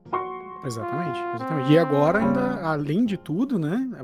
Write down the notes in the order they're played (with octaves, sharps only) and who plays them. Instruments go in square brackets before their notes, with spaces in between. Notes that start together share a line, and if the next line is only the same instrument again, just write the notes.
[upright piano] F#4 C6 C#6
[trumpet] F4
C4
[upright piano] C#3 G3 C#4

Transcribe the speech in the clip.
Exatamente, exatamente. E agora, ainda, além de tudo, né,